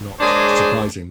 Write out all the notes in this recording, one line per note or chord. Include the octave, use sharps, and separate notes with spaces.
G#3 A#3 D4 G#4 C5 C#5